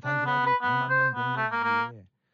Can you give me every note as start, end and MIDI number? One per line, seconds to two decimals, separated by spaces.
0.05 0.24 62
0.26 0.43 59
0.47 0.56 71
0.62 0.85 59
0.90 1.08 72
1.15 1.34 59
1.37 1.47 57
1.52 1.60 58
1.64 1.83 58